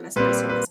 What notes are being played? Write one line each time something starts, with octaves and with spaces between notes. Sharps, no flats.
A#2 G3 C4 B4
B4